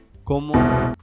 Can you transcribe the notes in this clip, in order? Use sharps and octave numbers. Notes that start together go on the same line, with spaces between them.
E1 C2 B2